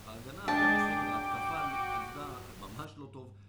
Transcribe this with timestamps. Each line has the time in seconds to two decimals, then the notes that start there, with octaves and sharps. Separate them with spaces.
0.48 G#3 D4 G#4 G5 A5 D6
1.09 F#4